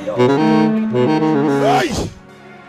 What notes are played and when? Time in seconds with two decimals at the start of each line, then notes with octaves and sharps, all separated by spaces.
0.18 B2
0.28 C#3
0.37 D#3 A3
0.93 B2 A3
1.07 D#3
1.20 D#3
1.35 C#3
1.43 D#3
1.48 C#3 B3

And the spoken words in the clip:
yonke ngegama lika Jesu. hayi